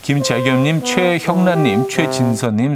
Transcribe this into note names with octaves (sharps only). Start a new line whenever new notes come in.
C5
B3
E3
G4
C3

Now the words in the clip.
김재겸님, 최형란님, 최진선님,